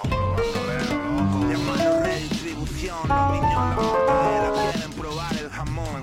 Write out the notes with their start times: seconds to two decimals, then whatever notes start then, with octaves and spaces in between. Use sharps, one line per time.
0.12 C5
0.38 A#4
0.55 B3
0.91 D4
1.18 G2
1.41 B2
1.68 C#5
1.80 E4
2.04 F#4
3.10 C#4
3.29 D5
3.43 A5
3.56 B3
3.77 A3
3.94 C5
4.08 C#4
4.25 G#3
4.41 B4
4.57 G#5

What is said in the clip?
Como los bandoleros, loco. Llámalo redistribución, los niños la mortadela quieren probar el jamón.